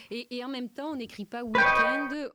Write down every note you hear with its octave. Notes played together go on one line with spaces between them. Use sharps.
B4 C#5 D#5 G5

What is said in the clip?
et, et, en même temps, on n'écrit pas week-end,